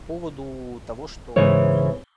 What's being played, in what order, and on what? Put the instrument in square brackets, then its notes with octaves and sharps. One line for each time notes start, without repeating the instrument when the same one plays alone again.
[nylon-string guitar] G#2 C#3 E3 B3 C#5